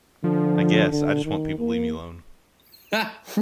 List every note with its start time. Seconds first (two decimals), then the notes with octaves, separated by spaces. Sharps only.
0.24 D3 F3
0.91 D3
1.25 D#3
1.59 A#3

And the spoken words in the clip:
I guess I just want people to leave me alone.